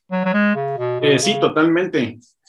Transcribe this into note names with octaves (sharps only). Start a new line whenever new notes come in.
F#3
F#3
G#3
C#3
B2
B2
C#3